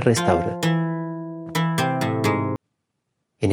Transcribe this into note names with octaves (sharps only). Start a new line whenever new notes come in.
F3 F4
E3 E4
E3 E4
C3 C4
A2 A3
G#2 G#3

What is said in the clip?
restaura. En